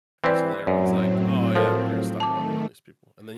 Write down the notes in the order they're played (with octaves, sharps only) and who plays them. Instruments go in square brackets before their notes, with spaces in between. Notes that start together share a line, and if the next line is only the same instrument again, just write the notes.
[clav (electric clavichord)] E3 C4 [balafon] B4 D5
[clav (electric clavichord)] F#2 [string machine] A2 F#3 C4 [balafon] D5
[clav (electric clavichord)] F3 [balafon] A4 A#4 C#5
[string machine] D#3 A3 [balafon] A5 D6